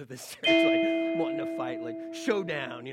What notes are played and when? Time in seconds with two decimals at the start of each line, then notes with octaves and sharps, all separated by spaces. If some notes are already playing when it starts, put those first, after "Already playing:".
0.44 E4 E5 C7 D#7 G7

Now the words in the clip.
of this church, like wanting to fight, like showdown, you